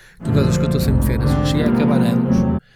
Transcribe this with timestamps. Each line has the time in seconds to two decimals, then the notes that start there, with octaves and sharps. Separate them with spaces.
0.22 A#1 F#2 A#2 D3 F3 A3
0.77 F1 B1 G#2
1.19 D3 C4
1.55 C3 F3 G#3 A#3 B3
2.24 F1 E2 C3 F#3 A3 C4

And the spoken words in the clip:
tu gozas que eu estou sempre de férias. Cheguei a acabar anos